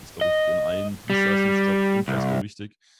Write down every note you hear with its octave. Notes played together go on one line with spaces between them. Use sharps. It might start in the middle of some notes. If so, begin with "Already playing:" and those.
D#5
G3
C2